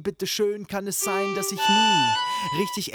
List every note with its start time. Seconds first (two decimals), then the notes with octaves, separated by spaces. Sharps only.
1.02 G4
1.59 A5 F#6
2.18 B5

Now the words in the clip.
bitteschön, kann es sein, dass ich nie richtig